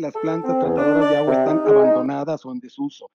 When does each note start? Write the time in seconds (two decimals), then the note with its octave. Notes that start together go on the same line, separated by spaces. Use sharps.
0.14 A4
0.44 C4
0.62 E2
0.78 D4
1.01 D5
1.27 C3
1.46 D#4
1.65 G#3
1.83 D#4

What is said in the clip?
las plantas tratadoras de agua están abandonadas o en desuso.